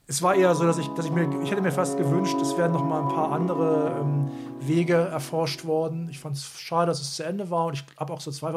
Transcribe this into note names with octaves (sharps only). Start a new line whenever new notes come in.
E3
C#3
E3
G#3
G#3
E3
F#3
C#3
C#3
G#3
F#3
C#3
C#3
E3
E3
C#3
C#3
E3
C#3
E3
F#3
G#3
F#3
E3
C#3
C#3
B2